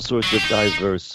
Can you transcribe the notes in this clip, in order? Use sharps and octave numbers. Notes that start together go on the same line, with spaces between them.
F#3
G4
D#4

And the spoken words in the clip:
sorts of diverse